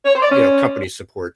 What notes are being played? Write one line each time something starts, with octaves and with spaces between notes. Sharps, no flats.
C#5
C5
D5
C#4